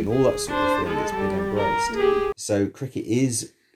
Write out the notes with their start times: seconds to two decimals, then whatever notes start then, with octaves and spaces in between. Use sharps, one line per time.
0.11 G#4
0.47 D4 C5
0.85 G#3 A4
1.15 G3
1.57 A#4
1.98 G4 G#4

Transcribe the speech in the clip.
and all that sort of thing. It's been embraced. Yeah. So cricket is